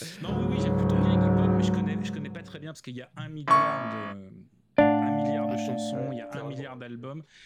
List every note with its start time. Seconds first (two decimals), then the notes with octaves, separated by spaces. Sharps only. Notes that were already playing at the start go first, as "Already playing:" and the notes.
0.25 C#2 G#2 F#3
3.48 A1 C#6
4.78 A2 D4 D5 F5 F#5